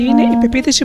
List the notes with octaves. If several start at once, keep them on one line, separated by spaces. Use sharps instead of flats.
A#3